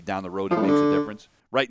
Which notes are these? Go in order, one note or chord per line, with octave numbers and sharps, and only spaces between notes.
F3
A2
G2
D3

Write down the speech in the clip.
down the road it makes a difference. Right